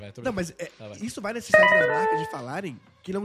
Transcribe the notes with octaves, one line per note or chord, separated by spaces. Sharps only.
D#5
B5
D#5
B4
A4